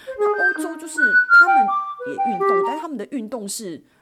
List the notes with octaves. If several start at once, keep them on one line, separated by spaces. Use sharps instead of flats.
C5
G#4
G6
D#4
F#6
F6
G5
D6
B4
G5
G4
A#5